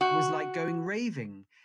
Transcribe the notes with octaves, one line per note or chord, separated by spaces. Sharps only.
F#4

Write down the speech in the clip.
was like going raving.